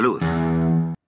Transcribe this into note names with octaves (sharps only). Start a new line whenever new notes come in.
E2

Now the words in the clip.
luz.